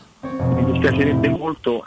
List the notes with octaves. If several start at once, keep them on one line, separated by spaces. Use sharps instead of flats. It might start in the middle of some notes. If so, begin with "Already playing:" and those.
C4 C#5
F1 B2
A2
E4